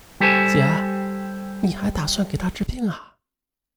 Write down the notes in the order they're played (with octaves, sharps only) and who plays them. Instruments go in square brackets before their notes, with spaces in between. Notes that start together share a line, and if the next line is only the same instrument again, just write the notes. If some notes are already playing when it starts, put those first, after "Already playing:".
[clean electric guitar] G3 G4 A4 C5 G#5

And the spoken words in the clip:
：“姐，你还打算给他治病啊？”